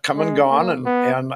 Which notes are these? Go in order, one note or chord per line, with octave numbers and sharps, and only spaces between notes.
G#3
A#3
B3